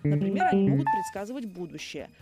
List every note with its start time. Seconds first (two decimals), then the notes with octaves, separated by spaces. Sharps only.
0.05 D3
0.21 G3
0.40 F#5
0.52 G3
0.67 C#3
0.87 A5